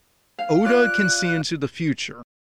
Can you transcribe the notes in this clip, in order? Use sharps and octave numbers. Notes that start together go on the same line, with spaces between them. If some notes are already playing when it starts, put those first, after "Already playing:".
F5
F4 D5 F5 F#6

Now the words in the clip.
Oda can see into the future